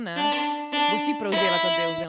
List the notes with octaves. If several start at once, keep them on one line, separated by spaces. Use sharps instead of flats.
D4
D4
E4